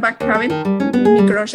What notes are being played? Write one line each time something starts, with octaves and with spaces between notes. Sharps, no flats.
D#2
A4
D#3
G3
C#4
B3
G#4
G3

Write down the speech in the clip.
Backhaven. Mi crush